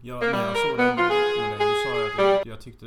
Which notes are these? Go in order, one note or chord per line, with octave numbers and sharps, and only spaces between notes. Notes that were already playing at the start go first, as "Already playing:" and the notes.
A#3
G3
A#4
B3
F4
G#4
G#4
G#4
G3